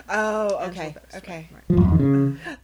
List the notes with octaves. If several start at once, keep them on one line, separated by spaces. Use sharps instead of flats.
F3
F#2
F2
D#3
C#3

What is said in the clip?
Oh, okay. Bettis, okay. right, right.